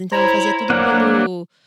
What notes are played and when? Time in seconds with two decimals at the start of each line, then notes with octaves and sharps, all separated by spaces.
0.12 E4 C5 C#5 A#5
0.70 F#3 A#3 D4 F#5